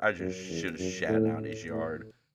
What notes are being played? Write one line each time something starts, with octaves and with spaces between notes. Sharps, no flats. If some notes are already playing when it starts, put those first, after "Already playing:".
F#2
E2
F#2
A2
A2